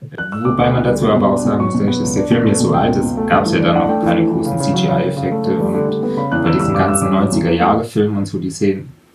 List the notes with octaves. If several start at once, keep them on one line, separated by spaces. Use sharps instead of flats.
F#6
E6
D2 D6
D2
D3
G3
B2
B2
D4
B2
F#3 C#6
B2
B3
C#2
D4
B2
A3
B2
C#2 G5
B2
B2
A3
G2
E3
D4
D4 F#5
A3 G5
E3
E3
E3
C#3
C#3
F#3
C#3
C#3
C#3
A3
A3
G3
D3
D3
B3
C#3 B5
E2 F#6
E2 E6
G3 E6
G2 D6
G2 E6
C#4 D6
F#3
E2
E2
A3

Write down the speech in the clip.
wobei man dazu aber auch sagen muss, dass der Film jetzt so alt ist, gab es ja dann noch keine großen CGI-Effekte und bei diesen ganzen 90er-Jahre-Filmen und so, die sehen